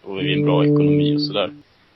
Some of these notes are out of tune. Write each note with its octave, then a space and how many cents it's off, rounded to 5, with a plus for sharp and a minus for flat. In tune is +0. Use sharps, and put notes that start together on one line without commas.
D3 +0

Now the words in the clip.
Och vi är en bra ekonomi och sådär.